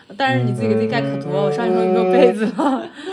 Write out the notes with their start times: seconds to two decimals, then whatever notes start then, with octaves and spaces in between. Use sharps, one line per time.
0.26 B2
0.60 A2
0.93 C#3
1.26 D3
1.60 F#3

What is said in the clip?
但是你自己给自己盖可多。我上去时候就没有被子了，